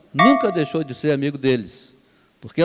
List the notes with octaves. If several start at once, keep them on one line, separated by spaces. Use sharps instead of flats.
E5 F5 C#6 D6 A#6 C#7